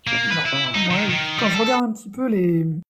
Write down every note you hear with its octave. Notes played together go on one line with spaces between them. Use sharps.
A#3
B4
E4
D#4
D#3
D#3
G3
A4